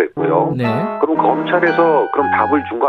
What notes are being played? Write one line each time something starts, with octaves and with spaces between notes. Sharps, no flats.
D3 E3
G#3 F#4 E5 A5 E6
E3 G3 A#3 D#4
G5 F#6
F#2 G#5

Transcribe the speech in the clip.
했고요. 네. 그럼 검찰에서 그럼 답을 준거